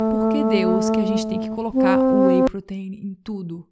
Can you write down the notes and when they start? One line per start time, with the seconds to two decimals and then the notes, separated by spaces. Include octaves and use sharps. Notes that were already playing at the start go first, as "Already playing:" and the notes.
Already playing: A3
1.74 C4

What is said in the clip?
Por que Deus que a gente tem que colocar o whey protein em tudo?